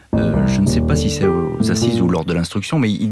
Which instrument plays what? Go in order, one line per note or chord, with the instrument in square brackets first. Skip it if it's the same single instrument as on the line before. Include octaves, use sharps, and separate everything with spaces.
[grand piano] A1
C2
D#1
D3
G4
A2
A#2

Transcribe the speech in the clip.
euh, je ne sais pas si c'est aux assises ou lors de l'instruction, mais il